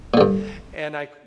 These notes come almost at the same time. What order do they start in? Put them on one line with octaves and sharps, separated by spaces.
A#2 D3 G2